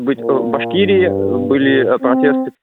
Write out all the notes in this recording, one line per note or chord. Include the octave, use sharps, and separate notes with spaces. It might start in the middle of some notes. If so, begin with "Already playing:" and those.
A#2
G2
A#2
C4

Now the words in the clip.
быть, в Башкирии были протесты,